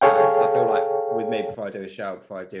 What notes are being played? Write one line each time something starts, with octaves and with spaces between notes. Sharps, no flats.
G#4 A4 C#5 F5 G5